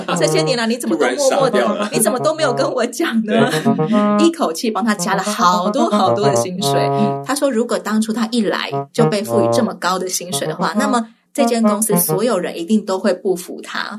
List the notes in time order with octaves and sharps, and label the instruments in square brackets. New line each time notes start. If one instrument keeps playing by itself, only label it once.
[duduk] F3
D#3
D#3
G#3
G#3
G#3
D#3
G#3
C#3
C#3
C#3
D#3
C#3
D#3
G#3
F3
F3
G#3
A#3
G#3
G#3
A#3
G#3
A#2
C#3
A#2
C#3
C#3
D#3
A#2
C#3
D#3
F3
G#3
A#3
G#3
F3
D#3